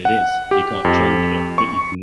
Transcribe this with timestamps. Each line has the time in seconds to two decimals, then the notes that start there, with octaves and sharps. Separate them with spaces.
0.05 F#5
0.51 G4
0.85 F2
1.58 C#6